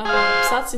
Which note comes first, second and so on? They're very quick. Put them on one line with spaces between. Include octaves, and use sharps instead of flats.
G#4 F5 C5 C6